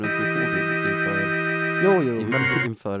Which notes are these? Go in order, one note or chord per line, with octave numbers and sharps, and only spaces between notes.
E3 G4 D#5
C3 A#4 C#5 F#5 C6 F6